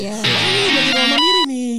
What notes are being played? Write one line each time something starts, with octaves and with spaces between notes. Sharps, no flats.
E2
D#2 D#4
A#3 F5
B5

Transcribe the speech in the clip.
Iya. makanya nih belajar sama mandiri nih.